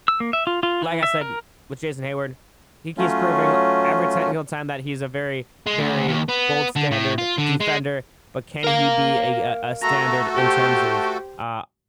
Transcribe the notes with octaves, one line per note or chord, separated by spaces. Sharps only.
E6
A#3
E5
F4
F4
E3
E5
A#4
F#3 A3 C#4 F4
G#3
D2
D#2
B3
D3
A2
F4
D3
G#3
A#4 F5
A3 F#4 A4 A#5
G4 C5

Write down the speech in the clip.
like I said with Jason Heyward, he keeps proving every single time that he's a very, very gold standard defender, but can he be a, a standard in terms of uh,